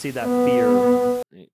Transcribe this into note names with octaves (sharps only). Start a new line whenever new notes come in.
B3